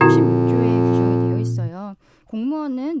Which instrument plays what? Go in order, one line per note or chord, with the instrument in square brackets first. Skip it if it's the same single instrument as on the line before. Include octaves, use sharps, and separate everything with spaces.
[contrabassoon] F2 [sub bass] A#2 [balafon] D3 E4 F#4